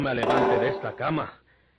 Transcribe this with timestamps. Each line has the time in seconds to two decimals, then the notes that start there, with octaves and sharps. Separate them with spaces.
0.23 E3
0.30 D4
0.37 G3